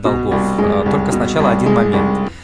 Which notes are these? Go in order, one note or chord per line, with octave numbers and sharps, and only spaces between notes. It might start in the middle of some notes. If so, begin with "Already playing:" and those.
B2
C2
G#3
C2
B2
C2
G#3
C2